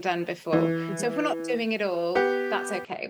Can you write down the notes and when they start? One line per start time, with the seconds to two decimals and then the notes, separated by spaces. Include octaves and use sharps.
0.53 E3
2.15 B3 G4 F#5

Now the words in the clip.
done before. Mm-hmm. So if we're not doing it all, that's okay.